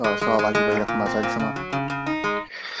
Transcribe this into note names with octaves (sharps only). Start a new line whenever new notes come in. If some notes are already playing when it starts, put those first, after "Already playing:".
G#3
G#3
G#3
G#3
A#2
A#2
C4
A#2
C#3
F#3
C#3
C#3
D#4
G#3